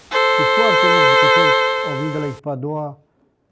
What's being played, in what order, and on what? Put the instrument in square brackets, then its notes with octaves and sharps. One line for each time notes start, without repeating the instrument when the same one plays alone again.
[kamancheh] A4 C5